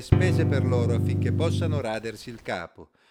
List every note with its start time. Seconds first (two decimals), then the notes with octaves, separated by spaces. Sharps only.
0.12 G2 B2 D3 F3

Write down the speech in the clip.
spese per loro affinché possano radersi il capo.